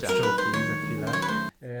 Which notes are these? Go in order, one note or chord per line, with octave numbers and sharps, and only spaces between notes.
F#3 A#4
D#4 B4
F#3 C5
D#3 C#5
D#3
D#3
C#4
C5
F#3 C#5
B4
A3 C5